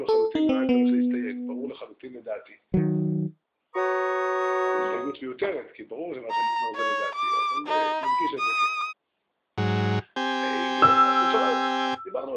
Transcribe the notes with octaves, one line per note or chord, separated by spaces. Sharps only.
A4
D#4
C4
B3
D#3 F#3
F#4 B4 C#5 A#5 C#6 D#6
A#5
C#5
D6
D#4
B5
D#6
G#2 F#3
C4 G4 G#5
E6